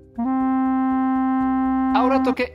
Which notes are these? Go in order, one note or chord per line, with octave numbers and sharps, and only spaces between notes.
A#3
C4